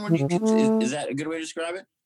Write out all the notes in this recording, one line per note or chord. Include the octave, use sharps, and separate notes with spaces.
E3
C#3
F3
A3